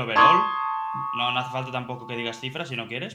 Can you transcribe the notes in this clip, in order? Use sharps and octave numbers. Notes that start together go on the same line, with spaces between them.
A5 C6 C#6 D#6 G#6